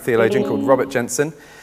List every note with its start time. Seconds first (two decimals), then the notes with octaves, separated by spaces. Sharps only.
0.18 G3
0.30 G#3
0.42 C#4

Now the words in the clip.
theologian called Robert Jenson.